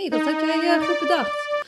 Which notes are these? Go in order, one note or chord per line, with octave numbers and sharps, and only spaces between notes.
D#4
D#4
D5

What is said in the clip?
hey, dat had jij eh, goed bedacht.